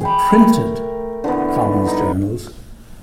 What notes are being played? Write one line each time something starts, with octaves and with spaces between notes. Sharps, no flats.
G#4 G5 B5
A3 A#4
D3 E3 A3 B3
D#4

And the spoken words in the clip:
the printed Commons journals